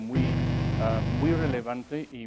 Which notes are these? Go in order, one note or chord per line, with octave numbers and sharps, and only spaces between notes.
G1 B2 E3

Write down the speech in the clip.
muy, ah, muy relevante y